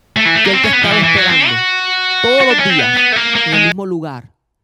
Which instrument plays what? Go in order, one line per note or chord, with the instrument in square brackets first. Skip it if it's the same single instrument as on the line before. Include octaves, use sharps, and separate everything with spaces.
[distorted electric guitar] A3
E3
A3
A#3
C4
C#4
B3
F3
E3
E3
F#3
C4
F#4
F#4
D4
C#4
C4
B3
B3
A3
A#3
A#3
G#3